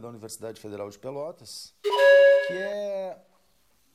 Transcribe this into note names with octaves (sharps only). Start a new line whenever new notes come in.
G#4
B5
C#5